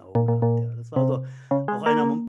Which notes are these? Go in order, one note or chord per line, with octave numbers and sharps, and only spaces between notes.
A#2
A#2
A#2
C3
C#3
G#3
A#3